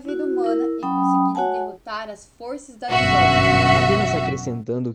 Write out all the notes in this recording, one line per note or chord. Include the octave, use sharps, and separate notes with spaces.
E4 F#4
E4 A#4
F#3 C#4 G5 B5 D#6
F#4 C#5 F#5 G#5 A5
G1 F#2 B2 F#4 E5